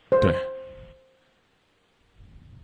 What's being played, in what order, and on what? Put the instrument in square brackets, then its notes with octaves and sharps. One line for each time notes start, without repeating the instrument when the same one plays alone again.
[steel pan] C5